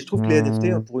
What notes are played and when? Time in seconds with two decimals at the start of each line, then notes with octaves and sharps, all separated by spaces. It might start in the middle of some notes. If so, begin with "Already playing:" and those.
0.15 A2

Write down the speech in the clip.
je trouve que les NFT hein, pour